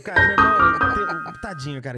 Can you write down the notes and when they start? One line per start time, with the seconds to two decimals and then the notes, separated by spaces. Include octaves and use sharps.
0.16 G6 A#6
0.38 D#6 G6
0.59 D6 F6
0.81 D#6 G6